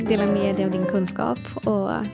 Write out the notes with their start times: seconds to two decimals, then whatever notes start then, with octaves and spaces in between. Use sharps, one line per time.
0.06 F2 G#4
0.18 D5
0.23 D3
0.29 C#5
0.39 G#2 C5
0.56 D#3
0.71 F#2 C#5
0.83 C5